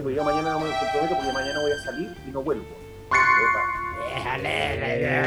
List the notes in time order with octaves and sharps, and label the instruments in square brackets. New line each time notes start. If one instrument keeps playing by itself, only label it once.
[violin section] G5 D6
E5 G5
G6
[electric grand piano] C6 C#6 F#6 A6 C7 C#7